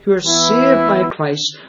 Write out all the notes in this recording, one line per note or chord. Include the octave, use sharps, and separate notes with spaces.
E3 B3 E4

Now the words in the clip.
who are saved by Christ,